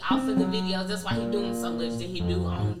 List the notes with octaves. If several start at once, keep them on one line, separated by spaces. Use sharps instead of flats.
C4
F#3
A#2
F2
G#2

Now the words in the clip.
off of the videos. That's why he doing so much than he do on